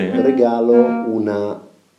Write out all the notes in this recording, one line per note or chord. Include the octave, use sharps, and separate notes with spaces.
C4
A#3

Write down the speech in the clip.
regalo una